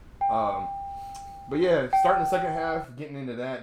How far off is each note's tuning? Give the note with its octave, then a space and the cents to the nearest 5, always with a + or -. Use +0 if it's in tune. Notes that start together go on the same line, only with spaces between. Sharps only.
G5 +20
G5 -25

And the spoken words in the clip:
Um, but yeah, starting the second half, getting into that.